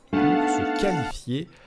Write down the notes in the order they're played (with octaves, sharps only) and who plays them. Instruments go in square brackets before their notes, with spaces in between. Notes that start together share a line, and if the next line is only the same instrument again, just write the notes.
[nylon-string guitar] A3 D#4 [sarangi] B3 [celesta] D4 [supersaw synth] F5 F#5 A5